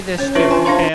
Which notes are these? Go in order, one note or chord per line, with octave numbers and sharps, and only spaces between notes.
C#4 C#5
E3 D4 F4 B4 E5 C#6
G#5 A5 C6
D4 C5 F5 A#5 C6